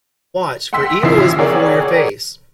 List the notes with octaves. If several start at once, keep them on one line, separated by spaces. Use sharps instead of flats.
F#5 G5 C6 E6 B6
A1 C#3 F3 E4 C7
G#4 A#4 C#5 D5 F#5 G5